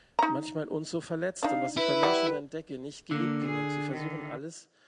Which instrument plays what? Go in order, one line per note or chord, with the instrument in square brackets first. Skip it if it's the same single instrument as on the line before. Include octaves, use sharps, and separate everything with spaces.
[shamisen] D#4 A#5
[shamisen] D4 D#4 [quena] F5
[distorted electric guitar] E4 [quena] B4
[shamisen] G3 D5 F#5
[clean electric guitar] D3 [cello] A#3
[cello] G#4
D3 D#3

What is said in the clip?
manchmal uns so verletzt und was ich bei Menschen so entdecke, nicht geliebt genug. Sie versuchen alles,